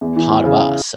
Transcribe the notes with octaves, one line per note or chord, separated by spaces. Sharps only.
E2
E3
E3
C#3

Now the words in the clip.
part of us.